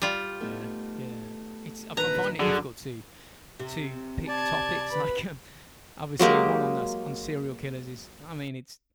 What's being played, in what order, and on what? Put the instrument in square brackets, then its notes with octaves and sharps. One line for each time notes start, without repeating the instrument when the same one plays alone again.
[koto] G3 F4
[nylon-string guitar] A3 B3 D#4
[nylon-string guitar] A#2 D#3 D4 [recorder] B4 [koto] A#5
[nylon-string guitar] G2 F#3 [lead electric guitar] D3 [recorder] G#4
[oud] C3
[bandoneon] D5 [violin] A5 G#6
[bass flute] B4 [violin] B5
[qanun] F#3 G#3 A#3 G4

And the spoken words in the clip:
yeah. Yeah, it's I'm It's finding it difficult to to pick topics. Like, um, obviously, one on this on serial killers is. I mean, it's